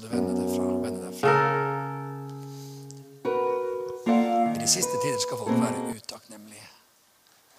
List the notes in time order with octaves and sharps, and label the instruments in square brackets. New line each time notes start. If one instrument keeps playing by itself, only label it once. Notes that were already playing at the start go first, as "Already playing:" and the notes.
[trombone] F#2 [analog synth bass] B3
[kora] C#3 A4 A#4
[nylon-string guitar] F#4 A#4 B4
A#3 F4 A4 D5 F5 F#5
D#3
B4
B2 A#3 C4 G#4 A4